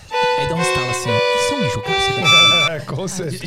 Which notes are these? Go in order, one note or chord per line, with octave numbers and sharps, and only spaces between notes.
B4 A5
F#4 C5
B4 D5
G4
D6 E6